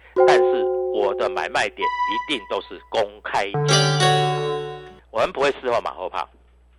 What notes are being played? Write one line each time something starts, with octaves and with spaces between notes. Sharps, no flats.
F#4 C5 G5
B5
D3
C#4 G4 D5
F#4 C#5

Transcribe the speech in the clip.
但是我的买卖点一定都是公开讲的，我们不会事后马后炮。